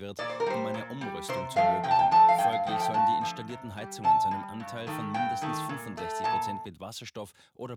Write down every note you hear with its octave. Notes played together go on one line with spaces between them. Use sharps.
A#2 D5
C5
A#4
G3 C5
A#2
G3
C3 C5
F3 A3 F5
C3 G5
A5
G5
F3 A3 A5
F5
G2 G5
F5
F3 A3 G5
G5
G2 A5
F3 A3
C3
G3
C3 A5
G3
G2
D#3 A3
G2 G5
D#3 A3
A#2
A3
A#2 A5